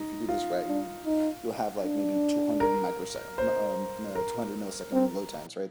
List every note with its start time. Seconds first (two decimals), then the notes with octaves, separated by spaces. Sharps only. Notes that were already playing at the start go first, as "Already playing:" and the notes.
Already playing: D#4
0.29 F4
0.68 D4
1.06 D#4
1.83 D4
2.60 A#4
3.38 C5
4.15 A#4
4.93 C4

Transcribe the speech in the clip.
If you do this right, you you'll have like maybe 200 microsecond, um, uh, 200 millisecond load times, right?